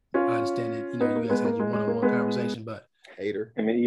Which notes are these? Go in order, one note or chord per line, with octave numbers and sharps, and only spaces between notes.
C#4 F4
B3 D#4
A#3
G#3 B3
A#3
G#3
G#3
A#3
G#3 B3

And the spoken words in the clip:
I understand it you know, you guys had your one-on-one conversation, but hater I mean